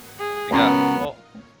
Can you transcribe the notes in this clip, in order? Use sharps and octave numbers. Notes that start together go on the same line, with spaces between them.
G#4
C#2 F#2 B3 C#4 C6